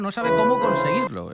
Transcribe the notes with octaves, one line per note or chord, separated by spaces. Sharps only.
E2 C#3 E3 B4
D2 C#3 E3 C5